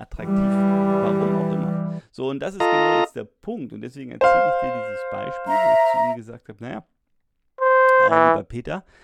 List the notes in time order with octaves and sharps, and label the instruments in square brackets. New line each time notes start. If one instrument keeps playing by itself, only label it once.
[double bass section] E3 G3
[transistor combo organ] F4 A4 D#5 A#5
[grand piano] C5 F5
[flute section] E5 A#5
[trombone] C5
E3